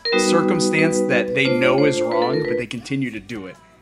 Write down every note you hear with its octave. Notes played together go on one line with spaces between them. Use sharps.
A#4
G3 B3 D#4 F#4 B4
B4
A3 D4 F4 C5
C#5
C5
B4
A4
A#4
B4